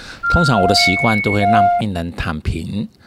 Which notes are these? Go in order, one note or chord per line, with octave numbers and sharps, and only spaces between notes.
F6
F5
C#7
F5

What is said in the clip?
通常我的习惯都会让病人躺平